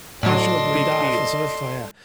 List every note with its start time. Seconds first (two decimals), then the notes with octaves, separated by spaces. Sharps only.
0.23 A2 F#3 A4 D5 D#5 A5 C6